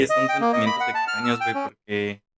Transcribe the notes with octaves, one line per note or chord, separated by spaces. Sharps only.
D#5
G5
A#3
D#5
B5
F#5
A5
F6
E6
G5
C#4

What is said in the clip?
Sí, son sentimientos extraños, güey, porque,